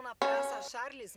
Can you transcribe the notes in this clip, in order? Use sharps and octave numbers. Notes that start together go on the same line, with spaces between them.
C#4